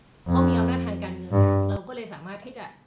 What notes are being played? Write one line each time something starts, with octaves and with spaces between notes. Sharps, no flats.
F2
G2